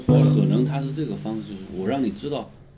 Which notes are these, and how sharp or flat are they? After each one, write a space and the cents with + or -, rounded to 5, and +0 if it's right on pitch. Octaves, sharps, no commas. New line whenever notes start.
D3 +35 B3 +15